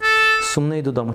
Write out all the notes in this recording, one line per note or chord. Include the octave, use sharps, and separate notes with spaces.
A4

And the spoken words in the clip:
сумний додому.